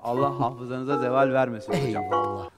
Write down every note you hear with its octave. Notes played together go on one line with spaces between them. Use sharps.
F4 C#5 C#6
D4 A4 A#4 E6
G4 C5
E4 F4 G#4 F5
F#5
F4 B4 F5 G#5 C6 C#6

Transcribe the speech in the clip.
Allah hafızanıza zeval vermesin hocam. Eyvallah.